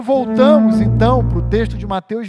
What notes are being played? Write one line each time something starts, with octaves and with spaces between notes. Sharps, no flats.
A3
A#1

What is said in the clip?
voltamos, então, para o texto de Mateus